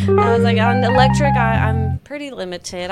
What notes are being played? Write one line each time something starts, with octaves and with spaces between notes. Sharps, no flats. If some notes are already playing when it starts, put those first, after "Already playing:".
Already playing: G2 G3
G4
G#4
A#4
G#2 G3
G5
A#5
C2 C3 G3 G#5
A#5
G#5
G5
F2 C3 F3